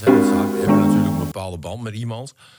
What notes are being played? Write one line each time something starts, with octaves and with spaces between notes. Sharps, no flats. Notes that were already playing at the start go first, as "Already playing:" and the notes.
G#3 C4 D4 F#4 G4 A#4
D#3 G#3 B3 D4